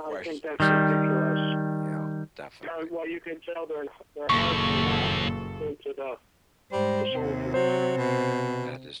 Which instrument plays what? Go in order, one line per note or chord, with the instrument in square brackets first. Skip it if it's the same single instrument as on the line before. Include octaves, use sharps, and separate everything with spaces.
[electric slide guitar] D#3 G3
[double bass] F#1 [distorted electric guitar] D#2 [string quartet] A#2 A4 [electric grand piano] C#6
[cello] G#2 C5 [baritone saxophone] G3
[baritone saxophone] D#2 [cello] C3
[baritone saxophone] F#3 [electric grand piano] C5
[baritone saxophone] B2